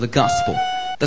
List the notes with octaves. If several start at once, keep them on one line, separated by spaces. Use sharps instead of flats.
F5
F#5